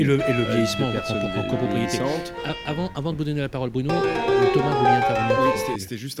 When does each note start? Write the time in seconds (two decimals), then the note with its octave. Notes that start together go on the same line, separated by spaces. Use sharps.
0.19 E5
1.52 F3
2.34 A#4
3.89 G4
4.04 E3
4.15 A#3
4.28 G4
4.42 F#4
4.59 A#3
4.72 G#4
4.85 G5
5.02 C#4
5.15 C4
5.30 C5
5.46 A3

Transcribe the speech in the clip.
Et le, et le euh, vieillissement en, copropriété. Avant, avant de vous donner la parole, Bruno, euh, Thomas voulait intervenir Oui, c'était juste